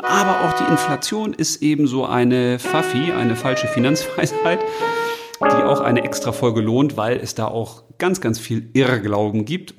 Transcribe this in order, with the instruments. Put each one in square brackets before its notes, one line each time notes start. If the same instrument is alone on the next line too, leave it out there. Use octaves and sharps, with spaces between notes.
[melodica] F#4 B4 D#5
[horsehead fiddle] F#4
F#4
D#5
C5
A4
A#4
[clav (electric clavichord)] G#3 C#4 D4 G#4